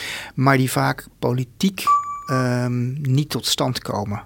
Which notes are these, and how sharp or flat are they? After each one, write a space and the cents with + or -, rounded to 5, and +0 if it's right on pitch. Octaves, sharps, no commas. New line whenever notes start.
D6 -25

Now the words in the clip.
maar die vaak politiek um, niet tot stand komen.